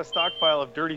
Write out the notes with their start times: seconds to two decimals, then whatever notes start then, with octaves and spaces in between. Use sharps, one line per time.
0.13 G7
0.18 F7
0.24 G7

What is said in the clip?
a stockpile of dirty